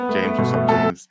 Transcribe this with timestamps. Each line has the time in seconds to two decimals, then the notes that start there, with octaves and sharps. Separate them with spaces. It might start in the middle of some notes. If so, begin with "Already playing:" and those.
Already playing: B3
0.09 A3
0.24 A3
0.39 B2
0.54 A3
0.69 A3 A4 A5